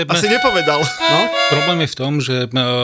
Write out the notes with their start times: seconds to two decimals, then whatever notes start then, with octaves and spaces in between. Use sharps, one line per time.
0.24 F#5
1.00 E4
1.32 C#5 F5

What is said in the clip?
Asi nepovedal. No? Problém je v tom, že